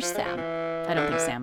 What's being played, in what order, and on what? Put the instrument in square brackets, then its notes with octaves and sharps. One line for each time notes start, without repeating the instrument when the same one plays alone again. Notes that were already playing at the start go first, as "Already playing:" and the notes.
[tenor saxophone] F3
G#3
F3
E3
D3
E3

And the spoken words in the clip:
Sam. I don't think Sam